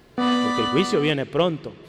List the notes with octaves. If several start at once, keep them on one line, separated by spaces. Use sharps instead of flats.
B3 D5 B5